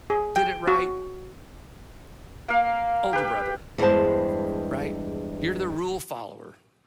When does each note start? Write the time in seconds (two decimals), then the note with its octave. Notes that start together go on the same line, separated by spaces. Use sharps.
0.10 G#4
0.36 G5
0.67 F#4
2.48 A#3 F5
3.13 G4 B4
3.78 E2 G2 G3 G#3 C5 A5